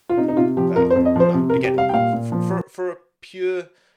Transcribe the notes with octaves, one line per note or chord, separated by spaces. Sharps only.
F4
C3 D#4
D#4
C3 F4
F3 G4
F2 A#4
C5
F2
D#5
F3 C5
C3
A#4
C3
G4
G3 F5
G5
A#2 F5
A#2
F3